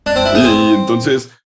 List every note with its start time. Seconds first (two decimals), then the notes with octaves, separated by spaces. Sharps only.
0.06 D4
0.16 C4
0.25 E4
0.35 G#4
0.45 C4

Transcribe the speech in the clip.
Oye, y entonces